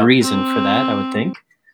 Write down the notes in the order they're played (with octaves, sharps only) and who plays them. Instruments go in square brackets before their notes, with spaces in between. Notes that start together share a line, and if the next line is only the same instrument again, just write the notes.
[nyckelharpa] C4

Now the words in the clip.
a reason for that. I would think.